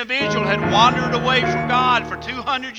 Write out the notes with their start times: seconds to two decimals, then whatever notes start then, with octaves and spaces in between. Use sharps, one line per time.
0.20 D#2 G#3
0.62 B1 F3
1.42 D#1 F#4 F5 G#6 C#7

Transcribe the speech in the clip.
of Israel had wandered away from God for 200